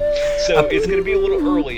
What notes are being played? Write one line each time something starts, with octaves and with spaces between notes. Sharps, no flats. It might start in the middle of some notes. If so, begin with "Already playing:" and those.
Already playing: D5
G4
A4
G4
G4
D4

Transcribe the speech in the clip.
So it's going to be a little early.